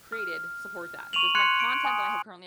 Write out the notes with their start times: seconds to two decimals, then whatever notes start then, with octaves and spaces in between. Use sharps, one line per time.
0.12 F6
1.13 C#6 D#7 F7 F#7
1.35 C6 F#6 G#6 C#7
1.60 D7
1.85 G#5 D#6